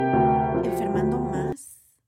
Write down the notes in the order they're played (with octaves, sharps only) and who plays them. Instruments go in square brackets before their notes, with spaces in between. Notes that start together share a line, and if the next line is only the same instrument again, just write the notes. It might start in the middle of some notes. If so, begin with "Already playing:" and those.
Already playing: [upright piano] C3 D#3 A#3 G4 G5
D2
F3
D2
D3